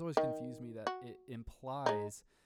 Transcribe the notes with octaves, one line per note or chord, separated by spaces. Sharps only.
D#3
F#4
G#3 D#4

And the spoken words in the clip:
always confused me that it implies